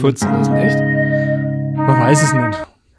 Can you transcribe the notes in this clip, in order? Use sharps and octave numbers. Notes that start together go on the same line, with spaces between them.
G#2 C#3
D#5
D#4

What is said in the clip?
Furzen lassen? Echt? Man weiß es nicht.